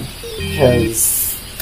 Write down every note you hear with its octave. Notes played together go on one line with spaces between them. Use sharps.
A#4
A4
F2 D#3 G3 G4
F4
D#4